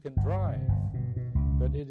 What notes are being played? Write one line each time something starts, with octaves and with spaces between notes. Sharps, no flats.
G1
C3
G1
B2
B2
C#2